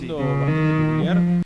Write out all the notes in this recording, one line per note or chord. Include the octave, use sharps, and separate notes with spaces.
C#3
D#3
F3